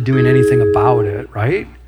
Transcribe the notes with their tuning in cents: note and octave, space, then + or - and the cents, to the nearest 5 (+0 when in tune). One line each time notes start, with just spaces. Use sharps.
D#4 +40 G#4 +0